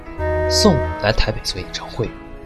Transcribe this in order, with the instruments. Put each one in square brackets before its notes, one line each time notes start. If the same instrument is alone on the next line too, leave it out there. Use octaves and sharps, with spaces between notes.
[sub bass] E2 [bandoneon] D#4 [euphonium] F#4 [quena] D#5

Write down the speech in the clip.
宋来台北做演唱会，